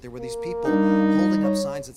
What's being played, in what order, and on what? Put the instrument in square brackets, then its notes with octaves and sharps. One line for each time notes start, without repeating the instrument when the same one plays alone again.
[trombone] A#3
[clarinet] G3 [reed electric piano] D4 [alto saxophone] D#4
[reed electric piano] C#5